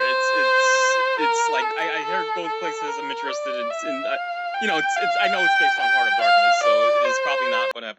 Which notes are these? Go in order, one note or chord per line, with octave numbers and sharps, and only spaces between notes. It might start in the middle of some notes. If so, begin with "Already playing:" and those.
Already playing: C5
A#4
A4
A4
A4
A#4
D5
E5
F5
G5
F5
G5
G5
F5
D5
C5